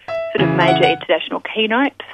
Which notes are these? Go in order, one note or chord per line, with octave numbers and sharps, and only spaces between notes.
E5
C#3 E3
E5
F#5
F#5